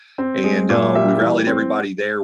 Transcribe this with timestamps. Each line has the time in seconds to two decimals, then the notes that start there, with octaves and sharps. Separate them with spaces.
0.18 C4
0.44 G#3
0.70 A#2
0.95 G3 E5
1.21 E3
1.47 C4